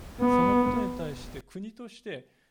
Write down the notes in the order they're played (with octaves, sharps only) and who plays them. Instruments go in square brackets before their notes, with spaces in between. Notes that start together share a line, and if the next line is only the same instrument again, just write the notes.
[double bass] B3